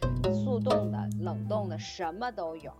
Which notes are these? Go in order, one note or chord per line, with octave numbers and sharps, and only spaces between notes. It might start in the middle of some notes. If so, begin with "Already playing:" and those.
F#1 B2 C5
A2 F#3 G#3
G#2 D5 D#5